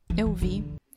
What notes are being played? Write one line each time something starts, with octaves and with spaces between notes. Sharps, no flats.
E3
E3
D3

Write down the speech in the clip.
eu vi.